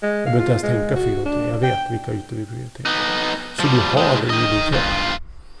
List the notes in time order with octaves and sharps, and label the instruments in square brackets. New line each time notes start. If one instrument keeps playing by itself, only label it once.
[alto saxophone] G#3
F5
F4
G#3
F#4
D4
G5
[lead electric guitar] B3 D#4
F3 G3
A2 G#3
D#3 D#5
G2 F4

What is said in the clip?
Jag behöver inte ens tänka 4 och 3. Jag vet vilka ytor vi prioriterar. Så du har det i din kropp.